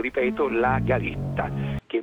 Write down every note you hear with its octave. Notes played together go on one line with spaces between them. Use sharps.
A3
A#1
F#1
C#2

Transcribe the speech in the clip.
ripeto, la galitta che